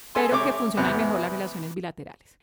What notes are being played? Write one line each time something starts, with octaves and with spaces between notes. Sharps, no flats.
G#4 A4 G#5 C6
C3 C#5 D6
E2 G#2 C3 B3